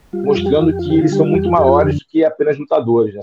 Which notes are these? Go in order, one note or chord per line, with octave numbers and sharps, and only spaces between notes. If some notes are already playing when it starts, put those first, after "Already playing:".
G3 F4
G4
F2 F4
G4
F2 F4
G4
F4
D3 G4
F4
G3 G4
F4
F2 G4
F4
F2 G4
F4
D3 G4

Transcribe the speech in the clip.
mostrando que eles são muito maiores do que apenas lutadores, né?